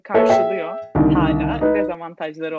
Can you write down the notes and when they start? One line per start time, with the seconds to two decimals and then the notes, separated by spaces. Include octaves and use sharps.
0.14 A#3 A4 B4 C#5 E5
0.29 G#4 E5 G5
0.95 C2 D3 D#3
1.61 D#4 B4